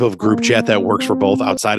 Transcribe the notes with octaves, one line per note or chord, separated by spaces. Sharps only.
G#3
A#3
C4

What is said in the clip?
of group chat that works for both outside